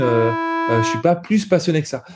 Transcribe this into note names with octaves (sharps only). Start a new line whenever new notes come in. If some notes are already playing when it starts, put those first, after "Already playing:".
E4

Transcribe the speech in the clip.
je ne suis pas plus passionné que ça.